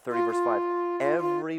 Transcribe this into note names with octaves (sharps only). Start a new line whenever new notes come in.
F4
F4
F4
F4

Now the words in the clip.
30, verse 5 Every